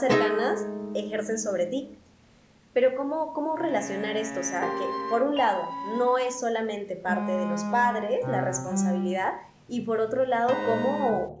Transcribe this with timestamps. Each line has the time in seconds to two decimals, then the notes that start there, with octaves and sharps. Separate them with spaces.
0.10 G#3 A3 D#4 E5
3.60 C#3 A3
4.62 A#3 G4 C6
5.37 B5 F7
5.68 C#4
7.07 G#3
8.23 C3
8.67 G3
10.48 G#3 D#4 B4 C5 A#5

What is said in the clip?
cercanas ejercen sobre ti. Pero ¿cómo, ¿cómo relacionar esto? O sea, que por un lado no es solamente parte de los padres la responsabilidad y por otro lado, cómo